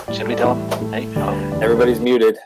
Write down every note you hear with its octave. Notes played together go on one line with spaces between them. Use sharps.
A2 G3 D5
A4
D5
A2 E3 G3 E5
A2 A3
D2 D3 G3 D5
B4
B4
E2 D3 G3 D5
A4
B4
D3 A3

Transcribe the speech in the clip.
Should we tell him? Hey, hello. Everybody's muted.